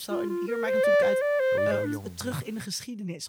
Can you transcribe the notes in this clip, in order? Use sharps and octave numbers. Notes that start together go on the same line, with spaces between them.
F4
F4
A#4
C5
D5
C5
D5
C5
D5
C5
D4